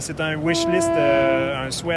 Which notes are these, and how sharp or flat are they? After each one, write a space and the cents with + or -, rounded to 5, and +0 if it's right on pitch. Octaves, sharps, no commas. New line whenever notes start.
E4 +25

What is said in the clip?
c'est un wish list, euh, un souhait